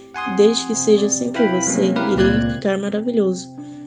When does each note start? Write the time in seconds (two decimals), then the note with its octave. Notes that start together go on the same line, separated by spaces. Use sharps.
0.14 F#5 G#5 C6 D#6
0.98 D5
1.35 E4 B4 F5 G5 B5
1.67 F#3 G#3 A#3 C#4
1.96 E4 G4 A#4 B4 F5
2.16 C#2 A#2 A#3 D5 F#6 G#6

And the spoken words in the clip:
Desde que seja sempre você, irei ficar maravilhoso.